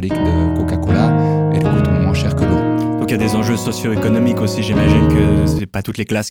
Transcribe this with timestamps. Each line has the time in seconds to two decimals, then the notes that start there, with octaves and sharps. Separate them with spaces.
0.10 E2 B2 G#3 D#4
0.87 G#2 D#3 A#3
1.64 E2 C#3 G#3
2.41 A#2 A#3 D#4
3.18 G#2 F#3 B3
3.95 G#2 F#3 C#4
4.72 D#2 C#3 G#3 D#4